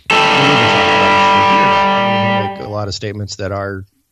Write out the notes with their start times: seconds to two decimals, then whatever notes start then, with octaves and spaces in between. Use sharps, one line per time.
0.11 G3 A4